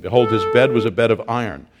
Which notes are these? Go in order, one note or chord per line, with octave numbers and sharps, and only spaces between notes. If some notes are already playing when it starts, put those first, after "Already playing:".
A4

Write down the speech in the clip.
Behold, his bed was a bed of iron.